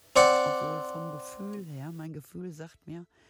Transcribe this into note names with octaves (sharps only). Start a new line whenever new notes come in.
C4 D5 F#5